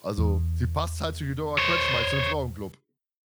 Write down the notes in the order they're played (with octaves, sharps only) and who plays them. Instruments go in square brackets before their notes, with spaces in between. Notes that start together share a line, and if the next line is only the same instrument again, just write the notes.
[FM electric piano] E2
[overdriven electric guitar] C5 C#5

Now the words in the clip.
Also, sie passt halt zu Eudora Quetschmeiß, zu dem Frauenclub.